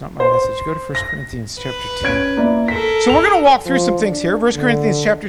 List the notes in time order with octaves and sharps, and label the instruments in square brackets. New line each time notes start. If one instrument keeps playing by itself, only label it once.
[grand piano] C5
A#6
[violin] B4
[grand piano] C#4 G#6 D7
A#3 E4 D5
[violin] A4 A#4 [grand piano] B6
[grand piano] F7
[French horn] F3
D4
D3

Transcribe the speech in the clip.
not my message. Go to 1 Corinthians chapter 10. So we're going to walk through some things here. 1 Corinthians chapter